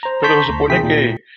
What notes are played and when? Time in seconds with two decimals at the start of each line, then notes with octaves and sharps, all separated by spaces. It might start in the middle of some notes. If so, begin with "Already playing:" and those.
0.03 C5 A#5
0.23 A5 A#5 C6 C#6 G6 B6
0.49 D2
0.69 C3 D#3 E4 G#4 G5 B6
0.83 A#2